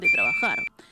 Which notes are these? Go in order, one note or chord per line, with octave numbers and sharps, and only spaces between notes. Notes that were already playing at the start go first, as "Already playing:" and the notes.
D7
E7
D7